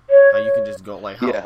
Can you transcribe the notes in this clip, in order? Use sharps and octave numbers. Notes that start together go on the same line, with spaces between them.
C#5